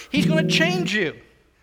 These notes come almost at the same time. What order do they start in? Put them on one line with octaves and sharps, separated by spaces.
F#3 A3 E3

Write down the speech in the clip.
He's going to change you.